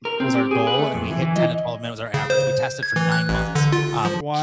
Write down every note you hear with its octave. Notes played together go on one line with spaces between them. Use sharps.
A#4
C4
G4
G#4
B4
A3
F2
E3
E3
D#5
C#3
C5
G#6
E3
F#6
A1
D3
F4
F3